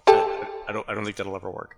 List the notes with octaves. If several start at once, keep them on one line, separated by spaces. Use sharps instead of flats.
G4 A4 A5